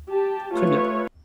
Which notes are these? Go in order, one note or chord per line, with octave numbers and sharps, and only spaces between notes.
G4 A5
A3 F4 B4 C#5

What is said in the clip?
Très bien.